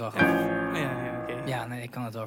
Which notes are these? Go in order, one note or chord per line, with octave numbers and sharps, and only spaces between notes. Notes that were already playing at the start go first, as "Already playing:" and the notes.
A1 F3 C#4 C#5 G6 D7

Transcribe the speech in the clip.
wel gewoon En- vertellen. Oh ja, ja oké. Ja, nee, ik kan het wel